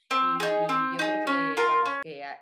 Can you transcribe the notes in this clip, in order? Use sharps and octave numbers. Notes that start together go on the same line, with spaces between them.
C4
D#4 G#4
C4
D#4 G#4
C#4
F4 A#4
C#4